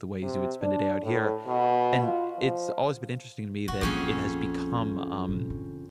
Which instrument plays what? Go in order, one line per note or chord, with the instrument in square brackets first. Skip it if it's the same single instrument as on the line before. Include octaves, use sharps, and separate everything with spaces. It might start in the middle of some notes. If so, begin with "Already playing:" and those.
[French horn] C3
D4
A2
B2
F4
F3
[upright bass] D#1 D4 [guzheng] F#4
[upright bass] A#1 G3 [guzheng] F2 C#4 G#4
[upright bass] G#2 B2
D3